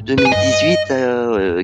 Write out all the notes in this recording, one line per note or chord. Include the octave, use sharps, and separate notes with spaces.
B4
G#5
D#5